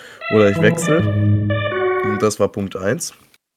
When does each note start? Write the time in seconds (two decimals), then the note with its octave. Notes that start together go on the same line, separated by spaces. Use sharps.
0.21 E5
0.56 E3
0.82 D5
0.99 G#2
1.50 D5
1.72 F#4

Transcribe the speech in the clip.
oder ich wechsle. Das war Punkt 1.